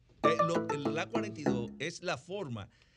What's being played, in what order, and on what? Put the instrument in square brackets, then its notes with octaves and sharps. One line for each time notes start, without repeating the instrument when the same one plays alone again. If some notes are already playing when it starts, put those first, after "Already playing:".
[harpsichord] A2 D5
D5
A2 B4
A4
A2
A2
C#2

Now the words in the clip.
Eh, la 42 es la forma